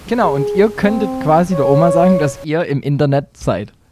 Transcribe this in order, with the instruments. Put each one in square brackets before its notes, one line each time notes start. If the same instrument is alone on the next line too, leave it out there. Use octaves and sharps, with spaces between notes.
[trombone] G#4
C4
C#5